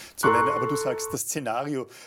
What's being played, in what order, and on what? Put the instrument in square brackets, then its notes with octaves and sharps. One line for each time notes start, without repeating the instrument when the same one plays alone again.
[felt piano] A4 A#5 C6 C#6 F#6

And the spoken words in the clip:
zu nennen. Aber du sagst, das Szenario